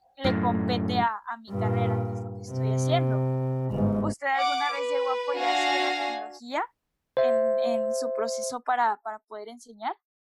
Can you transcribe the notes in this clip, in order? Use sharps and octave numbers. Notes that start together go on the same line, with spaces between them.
F#2 A2
G2 A#2
C3
G1 G#2
F#5 D6
B4
D4 F#4 F5 G#5 A#6 C7
C5 E5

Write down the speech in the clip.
le compete a, a mi carrera, que es lo que estoy haciendo. ¿Usted alguna vez llegó a apoyarse de la tecnología en, en su proceso para, para poder enseñar?